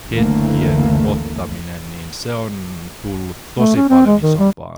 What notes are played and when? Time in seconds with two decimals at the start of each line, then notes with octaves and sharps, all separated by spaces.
0.12 F#1 D2 D3 E3 A3 A#3
3.57 A3
3.75 C#4
3.89 C4
4.06 G#3
4.22 D#3
4.39 G3